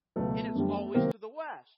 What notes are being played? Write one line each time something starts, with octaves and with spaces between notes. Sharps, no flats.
C#2 B2 F#3 A3 B3
F#2 D3 G3
C3 D#3 F#3 A#3 C4